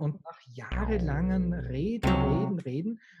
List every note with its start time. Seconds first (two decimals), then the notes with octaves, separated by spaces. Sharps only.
0.72 B1
2.03 C#2 C3 F#3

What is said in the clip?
Und nach jahrelangen Reden, Reden, Reden,